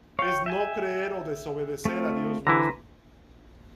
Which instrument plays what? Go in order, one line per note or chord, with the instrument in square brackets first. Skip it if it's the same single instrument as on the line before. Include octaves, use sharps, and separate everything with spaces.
[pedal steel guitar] C#5 G5 [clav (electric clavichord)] F5
[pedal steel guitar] E5 G5 G#5
A3 C4 F4
[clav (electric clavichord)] D3 E3 E4 [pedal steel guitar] B4 C5 A#5